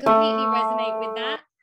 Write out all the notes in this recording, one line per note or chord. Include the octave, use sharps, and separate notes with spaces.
A3